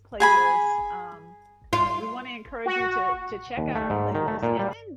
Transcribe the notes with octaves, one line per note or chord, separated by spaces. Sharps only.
G#4 G#5 B5
F4
F#4
D#2
A3
G#2
D#3
A3
A#2
G3